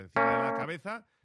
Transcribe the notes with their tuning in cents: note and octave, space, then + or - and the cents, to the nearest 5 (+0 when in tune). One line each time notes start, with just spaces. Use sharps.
A#3 -35 C#4 +0 G#5 -45